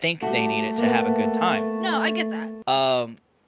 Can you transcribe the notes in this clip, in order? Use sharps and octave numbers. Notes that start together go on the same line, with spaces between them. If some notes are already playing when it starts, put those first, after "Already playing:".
G3 A3 F#4
A#3 B3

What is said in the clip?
think they need it to have a good time. no, I get that. Um,